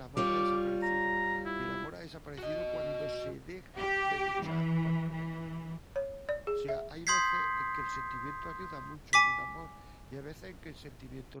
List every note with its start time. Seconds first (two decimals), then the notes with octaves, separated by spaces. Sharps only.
0.17 G3 F4 C#5 D6
0.83 A#5
1.45 E4
2.38 F#4 D#5
3.79 G4
4.44 E3
5.12 E3
5.96 C#5
6.29 D5
6.47 G#4
6.69 E5
7.07 C6 D#6 G6 G#6 B6 C7
9.13 G#5 D6 B6